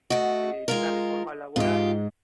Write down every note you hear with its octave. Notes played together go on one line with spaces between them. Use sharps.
A3 F#4 D#5
G#3 F4 A#4
G#2 G#3 F4 G4 D#5